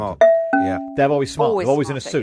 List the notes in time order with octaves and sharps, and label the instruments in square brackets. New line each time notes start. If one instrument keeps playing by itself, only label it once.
[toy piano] E5
C#4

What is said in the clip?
London. Yeah. They're always smart. Always They're always in a suit.